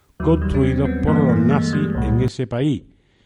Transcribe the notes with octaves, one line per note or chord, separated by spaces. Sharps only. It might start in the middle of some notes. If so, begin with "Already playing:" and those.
D#2 D#3 F#3
G3
C#4
C4
B3
G2 E3 A#3
A3
G#3
G3
C2 A#2